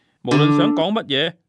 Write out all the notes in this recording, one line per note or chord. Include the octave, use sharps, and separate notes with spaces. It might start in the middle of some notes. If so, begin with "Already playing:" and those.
D3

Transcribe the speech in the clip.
無論想講乜嘢，